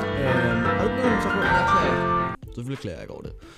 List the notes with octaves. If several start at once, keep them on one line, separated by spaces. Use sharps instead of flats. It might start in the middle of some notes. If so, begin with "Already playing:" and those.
Already playing: G2 E3 A3 F6
F2 C3 F3 A#3
G6
F6
G2 E3 A#3 E6
F2 D3 G3 A#3
F6
E2 C3 G3 G6
F6
D6
C3 F3 A3
A2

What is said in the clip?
Øhm, og det begynder hun så på, og jeg klager ikke. Selvfølgelig klager jeg ikke over det.